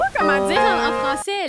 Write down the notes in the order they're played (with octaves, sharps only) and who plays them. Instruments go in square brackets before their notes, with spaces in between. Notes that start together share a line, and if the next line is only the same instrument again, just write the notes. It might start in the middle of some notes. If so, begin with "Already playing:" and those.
[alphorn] G3 [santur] D#5
[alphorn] A#3 [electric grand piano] A#4 C5 C6 [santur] G#5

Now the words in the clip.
pas comment dire en, en français.